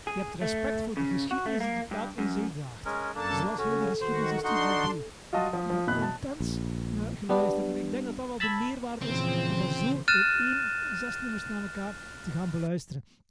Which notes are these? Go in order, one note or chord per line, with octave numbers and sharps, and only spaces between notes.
G#4
A3
C#3
F#4
A3
A#3
G2
F#2
G#3 C#4 A#4
F#2 A#3 D4 A4 A5
C#3 C#4 F#4 A4
D#3 F#4 C5
D4 D#4 F#4 F#5 C6
F4 F#4 D#5 A5 D#6
F3
F3
F#1 B2 E3 B5 F#6
A5
A#1
G3 B3 D4
A5 B5 E6 G#6
F2 A#2 C#3 E3 F3 C4 C5
F6 F#6 A6 D#7 E7